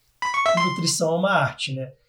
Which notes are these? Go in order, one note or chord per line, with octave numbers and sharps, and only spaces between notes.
B5
C#6
E5
C6